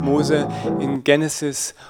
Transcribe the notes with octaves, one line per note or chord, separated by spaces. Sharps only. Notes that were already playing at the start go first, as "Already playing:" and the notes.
Already playing: E2
C#3 F3 G#3
A1
A2 E3 G3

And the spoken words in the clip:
Mose in Genesis,